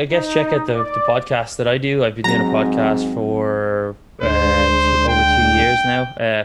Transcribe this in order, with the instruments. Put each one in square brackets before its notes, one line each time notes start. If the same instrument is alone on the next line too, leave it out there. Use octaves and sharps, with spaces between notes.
[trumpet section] D#4
D5
[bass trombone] G#2 [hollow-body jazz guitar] F#3 [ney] C4 [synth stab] A#5 A#6
[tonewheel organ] D2 G#3 D4 [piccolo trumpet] C5
[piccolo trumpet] G5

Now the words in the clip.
I, guess check out the the podcast that I do. I've been doing a podcast for uh two, over two years now. Uh,